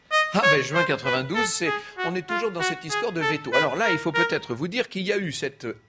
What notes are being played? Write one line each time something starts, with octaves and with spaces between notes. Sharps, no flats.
D#5
C#5
C5
B4
A4
G#4
F#4
F4
F#4
G#4
A4
B4
A#4
A#4